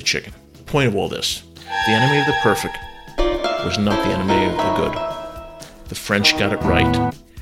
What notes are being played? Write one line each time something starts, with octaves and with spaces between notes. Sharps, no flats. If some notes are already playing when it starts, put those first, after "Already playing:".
A#4 G5 A5 A#5 G#6
D#3 F4 D5
E5 F5
C#4 E4 A4 C5
D#4 F4 A#4 B4
D#3 C#5 E5 B5
E5
D#3
D#2 A2 B3